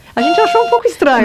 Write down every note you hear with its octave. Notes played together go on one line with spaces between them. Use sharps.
F5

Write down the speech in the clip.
A gente achou um pouco estranho.